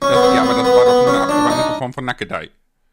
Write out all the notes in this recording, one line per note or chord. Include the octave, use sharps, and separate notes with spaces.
C#4
B3
C4
B3
B3
B3
C#4
D4
D#4